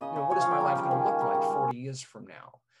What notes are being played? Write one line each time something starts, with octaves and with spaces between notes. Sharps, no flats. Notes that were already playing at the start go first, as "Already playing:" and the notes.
C#3 D#5
C#3
F3 C#5
F3 F5
G5
G3 A#5
C#3
D#3
D#3
G3 A#5
C#3
G#3